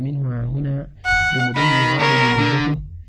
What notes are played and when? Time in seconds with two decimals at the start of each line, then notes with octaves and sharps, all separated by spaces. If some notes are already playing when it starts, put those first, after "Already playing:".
1.06 F#5
1.56 D#4 A#4 B5
1.99 B3 A#4 C#5
2.38 D3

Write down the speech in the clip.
منها هنا بمضي غالب مدته